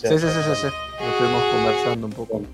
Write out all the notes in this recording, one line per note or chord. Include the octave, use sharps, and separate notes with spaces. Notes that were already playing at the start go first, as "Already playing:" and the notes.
D#5
F#4 G#4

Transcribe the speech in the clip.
sí, sí, sí, sí, sí, Nos estuvimos conversando un poco.